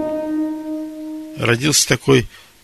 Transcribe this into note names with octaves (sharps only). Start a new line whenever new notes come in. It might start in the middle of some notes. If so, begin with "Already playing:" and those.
Already playing: D#4
D#4